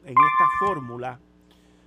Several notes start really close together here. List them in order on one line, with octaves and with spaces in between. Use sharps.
C6 D6 A6